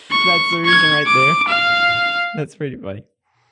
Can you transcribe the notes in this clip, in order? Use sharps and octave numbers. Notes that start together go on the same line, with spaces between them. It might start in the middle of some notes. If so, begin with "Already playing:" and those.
C#6
C#6 G#6
D6
F5